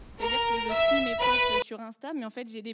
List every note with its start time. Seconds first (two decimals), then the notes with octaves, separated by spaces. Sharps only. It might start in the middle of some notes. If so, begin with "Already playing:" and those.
0.21 A#4
0.70 E5
1.20 B4